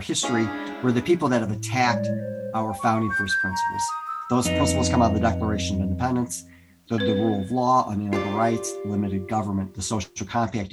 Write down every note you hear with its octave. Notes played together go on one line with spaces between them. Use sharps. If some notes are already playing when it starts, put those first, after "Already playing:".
G#3 C#4 D4 E4 G#4 F5
A2
A2 G3 G#3 C#5 D5
C5
G5
C#6
C#6
G6
G6
A#5
A#5
D#6
E6
F2 B3 D#4
C4 B4
F4 G4 D5